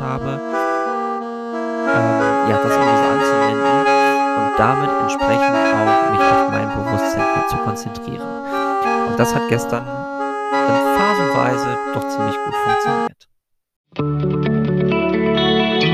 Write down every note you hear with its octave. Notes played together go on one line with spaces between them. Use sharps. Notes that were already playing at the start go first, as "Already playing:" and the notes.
Already playing: A#3
E4
G4 B4
A#3
A#3
E4
C#4 A#4
G#4 B4
C#4 C#5
D#5
B5
G#4 A#5
A#5
C#4 A#5
B5
G#4
A#5
C#4 G#5
G#4
G4
C#4
C#4 A#5
G#5
E4 A#5
G#5
G4 G5
C#4 G#5
C#4 G#5
A#5
E4 B5
A#5
G4 G#5
A#3
A#3
C#4
G4 G5
A#3 G#5
A#3 A#5
C#4
C#4
G#4
C#4 B5
A#5
G#4
B5
C#4
G#4
C#4
G#4
G#4 A#5
G5
A#3 G5